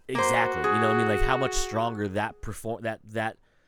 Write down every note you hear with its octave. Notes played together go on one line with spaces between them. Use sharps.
A#3 F#4 C5
G#4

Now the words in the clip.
Exactly. You know, what I mean, like how much stronger that perform that that